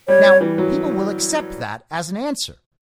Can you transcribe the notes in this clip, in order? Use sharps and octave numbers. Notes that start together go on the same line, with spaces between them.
G3 C#5
G3
E3
F#3